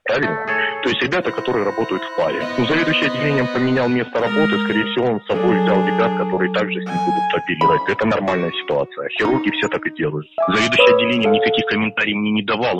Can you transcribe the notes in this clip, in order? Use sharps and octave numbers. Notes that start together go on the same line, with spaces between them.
A3
G#4 A4 C#5
E4 C5 F#5 A#5
B3 D#5
G#3 A#4 A#5 D#6
F#3 D4 G#4 A4
G#5
B5
F#4
D#4
E5 G#5 D6
B4 C#5 B5 D#6 E6 G#6
A4 F5 F#5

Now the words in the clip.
правильно? То есть ребята, которые работают в паре. Ну, заведующий отделением поменял место работы, скорее всего, он с собой взял ребят, которые также с ним будут оперировать. Это нормальная ситуация. Хирурги все так и делают. Заведующий отделением никаких комментариев мне не давал,